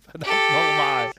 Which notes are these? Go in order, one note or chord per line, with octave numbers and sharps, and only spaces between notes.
G4 A4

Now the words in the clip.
Verdammt nochmal.